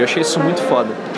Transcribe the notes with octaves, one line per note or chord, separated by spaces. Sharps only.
A#4
E3
C#4
F3
C4